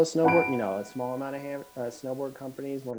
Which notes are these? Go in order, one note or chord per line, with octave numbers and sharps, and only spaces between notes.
F#5 B5 D7